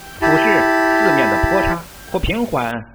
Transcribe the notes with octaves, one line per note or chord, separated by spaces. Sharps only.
E4 G4 A5 B5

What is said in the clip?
俯视四面的坡差。或平缓，